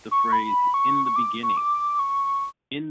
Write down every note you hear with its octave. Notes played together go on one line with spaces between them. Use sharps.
C#6
B5
C#6
C#6
D6
C#6
D6
C#6